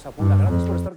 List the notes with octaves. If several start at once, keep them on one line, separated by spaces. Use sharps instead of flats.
G2
F2